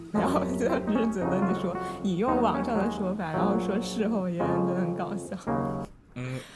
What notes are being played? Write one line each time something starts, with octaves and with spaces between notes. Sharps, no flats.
F#2 F3 G#3
C4
D#4
C#4
F2 C#3 F#3 D#4
F4
F#4
F#4
D#2 D#3 F#3 D#4
C#4
F#3
G#3
A#1 A#2 F#3
F2 C#3 F3 G#3
D#2 C#3 F#3 A#3